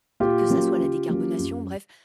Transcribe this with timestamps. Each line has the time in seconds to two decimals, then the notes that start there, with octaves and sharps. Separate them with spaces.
0.20 A#2 F4 G4
0.50 F#3 A#3 C#4
0.79 C#3
1.09 F#3 A#3 C#4
1.39 F#2